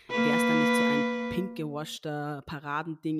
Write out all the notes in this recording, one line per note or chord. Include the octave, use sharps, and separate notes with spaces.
A#3 B4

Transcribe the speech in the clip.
wäre es dann nicht so ein pink gewaschter Paradending.